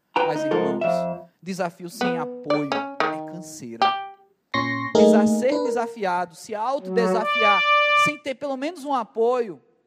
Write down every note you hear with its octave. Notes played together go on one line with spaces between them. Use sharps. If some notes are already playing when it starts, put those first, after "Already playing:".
B4 G5 A#5
D#4
G#2 F3 A4 A#4
F2 E5
B3
D5
C#4
D#3
G4
A#2 C#4 C6 C#6 A#6 C7
A3 A#3 D#4 G#4 A#4
D4 B4
A#4
F#3
D5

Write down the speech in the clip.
Mas, irmãos, desafio sem apoio é canseira. Ser desafiado, se autodesafiar, sem ter pelo menos um apoio,